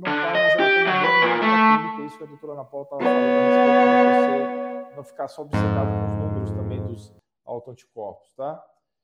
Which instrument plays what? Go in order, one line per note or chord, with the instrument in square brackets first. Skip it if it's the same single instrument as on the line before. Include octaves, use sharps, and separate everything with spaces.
[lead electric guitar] D3
D#5
G4
F#3
B4
A#2
A3
[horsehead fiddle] B3 C#5
[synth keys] F2 G#2